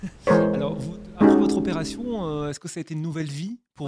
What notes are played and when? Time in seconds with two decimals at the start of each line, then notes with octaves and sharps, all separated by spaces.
0.27 E3 G#3 A#4 C5 C#5
1.21 G#3 C#4 D#4 F#4 G4